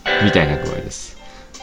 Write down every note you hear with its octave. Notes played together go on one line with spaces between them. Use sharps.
G4 B4 C5 D5 E5 F#5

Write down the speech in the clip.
みたいな具合です。